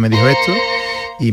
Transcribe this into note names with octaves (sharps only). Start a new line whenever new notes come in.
A#3 C5 A#5 C6 A#6 C#7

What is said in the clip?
me dijo esto y